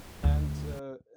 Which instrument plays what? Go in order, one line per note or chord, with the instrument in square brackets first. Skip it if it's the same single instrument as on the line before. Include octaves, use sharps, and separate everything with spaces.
[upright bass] D2